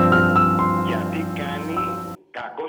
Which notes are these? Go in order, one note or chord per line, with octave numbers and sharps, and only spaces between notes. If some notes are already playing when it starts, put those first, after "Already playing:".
Already playing: G2 F3 C4 E6
F6
E6
C6
E6